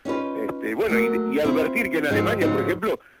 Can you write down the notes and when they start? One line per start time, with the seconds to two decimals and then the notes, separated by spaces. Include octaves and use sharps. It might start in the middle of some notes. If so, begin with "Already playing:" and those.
0.05 C#4 D#4 F4 B4
0.88 F#3 A3 A#3 A#4
1.45 C4 E4 F4
2.10 G#2 D#3 F3 F#3
2.41 G#2 C#3 F3 F#3 B3 D#4